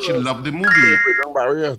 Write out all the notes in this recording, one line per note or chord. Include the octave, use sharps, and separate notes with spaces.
F6 G#6 A#6 C7